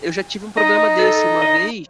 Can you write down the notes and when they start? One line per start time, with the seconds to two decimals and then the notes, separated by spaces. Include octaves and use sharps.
0.57 D#4 D#5
0.99 A4
1.42 D#5